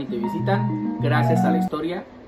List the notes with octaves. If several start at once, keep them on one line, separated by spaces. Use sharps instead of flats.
G#3
G#3 A#5
B2
G#3 A#5
D#4
A#3
B2
A#3 G#5
E5
F#3
F#5
D#4